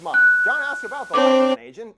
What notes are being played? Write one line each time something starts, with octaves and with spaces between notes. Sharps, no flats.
F#6
C4 D4 C#5 D6